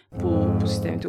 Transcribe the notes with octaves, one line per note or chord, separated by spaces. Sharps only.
F2 G#2